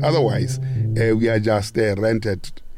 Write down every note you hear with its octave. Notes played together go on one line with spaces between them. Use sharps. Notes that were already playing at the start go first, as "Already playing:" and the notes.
Already playing: C#3
B2
C3
A2